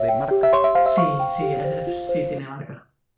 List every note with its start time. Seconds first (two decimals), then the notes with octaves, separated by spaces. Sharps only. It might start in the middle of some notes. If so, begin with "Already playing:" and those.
Already playing: C#5 E5
0.08 G5
0.31 G4
0.43 E5
0.53 C#5 C6
0.64 E5
0.75 C5 F5
0.86 E5
0.98 F5 C#6
1.19 G5
1.42 G4
1.64 C5
1.87 F4
2.09 C5